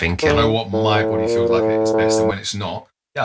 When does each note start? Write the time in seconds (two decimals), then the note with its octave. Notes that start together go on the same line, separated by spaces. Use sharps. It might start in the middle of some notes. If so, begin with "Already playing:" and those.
0.22 D#3
0.28 D3
0.73 A2
0.94 A2
1.27 A#2
1.49 A#2
1.60 A2
1.93 A2